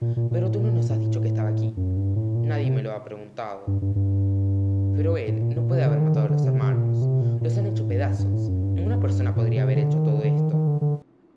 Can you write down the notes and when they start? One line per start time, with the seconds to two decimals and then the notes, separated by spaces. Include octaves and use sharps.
0.01 A#2
0.16 A#2
0.31 A#2
0.46 A2
0.60 A#2
0.90 A2
1.77 F#2
1.97 G2
2.16 A2
2.35 A#2
2.50 A2
2.65 C3
3.67 G2
3.82 G2
3.95 G2
5.27 A2
5.41 A#2
5.56 A#2
5.72 C3
5.86 D3
6.00 D#3
6.15 D3
6.29 D3
6.44 C3
6.62 C3
6.73 A#2
7.02 C3
7.21 A#2
7.41 A#2
7.61 A2
7.90 G2
8.19 G2
8.34 A2
8.48 F#2
8.63 G2
8.75 F#2
8.87 G2
9.36 A#2
9.56 C3
9.75 D3
9.94 D#3
10.09 D3
10.24 D3
10.38 D#3
10.53 D#3
10.67 D3
10.81 D3